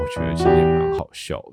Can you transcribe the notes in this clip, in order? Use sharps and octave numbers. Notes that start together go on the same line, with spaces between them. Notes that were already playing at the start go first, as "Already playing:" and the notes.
Already playing: B4
E2
F#4
E2 G4